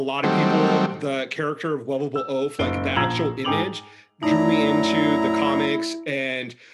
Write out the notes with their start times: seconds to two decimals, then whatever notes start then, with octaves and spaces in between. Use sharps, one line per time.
0.23 D#3 F#3 G3 A3 C4
2.16 E6
2.59 F#1 D#4 C7 D7 G7
2.96 A#1 F3 A#5 E6 G#6 F#7
3.45 G#2 G#4 G5 D6 F7 F#7
4.23 F#2 F#3 A3 D#4 E4 D5 A#5